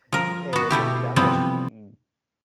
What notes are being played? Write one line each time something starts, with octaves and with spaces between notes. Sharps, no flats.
F3 A#4
B3 F#4
B2 A3 E4 G4
C3 E3 F3 G3 B3 C4